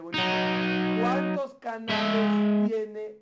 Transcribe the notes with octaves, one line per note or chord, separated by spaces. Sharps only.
F#3 D#4
G#3 E5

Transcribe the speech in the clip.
bonito. ¿Cuántos canales tiene